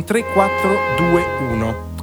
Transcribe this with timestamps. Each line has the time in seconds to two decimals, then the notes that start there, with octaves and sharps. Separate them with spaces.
0.19 G#4 C5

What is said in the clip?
3-4-2-1.